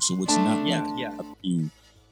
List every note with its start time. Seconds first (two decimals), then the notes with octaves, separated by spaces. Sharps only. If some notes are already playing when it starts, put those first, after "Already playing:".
Already playing: C6
0.27 A3 D4 A5